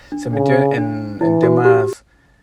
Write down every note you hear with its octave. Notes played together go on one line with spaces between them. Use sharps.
D4
C#3 D4
D4
E3 E4
F#4
G4